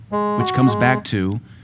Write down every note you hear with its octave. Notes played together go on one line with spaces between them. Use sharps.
G#3
F#4
G#3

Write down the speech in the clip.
which comes back to